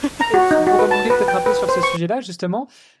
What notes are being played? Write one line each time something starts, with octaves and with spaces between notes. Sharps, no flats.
A#5
F#4
D#4
F#4
B4
A5
B4
G5
B4
C5
C#6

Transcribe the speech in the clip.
Et pour reboucler peut-être un peu sur ce sujet-là, justement,